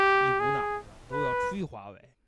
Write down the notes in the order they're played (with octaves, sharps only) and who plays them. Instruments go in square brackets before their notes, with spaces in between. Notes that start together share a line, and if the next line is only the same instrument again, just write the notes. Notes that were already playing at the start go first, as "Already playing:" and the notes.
Already playing: [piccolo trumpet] G4
G#4
B4